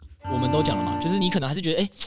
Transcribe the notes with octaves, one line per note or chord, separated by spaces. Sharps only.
F#2 A#2 D4 A5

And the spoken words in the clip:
我们都讲了嘛，就是你可能还是觉得，诶，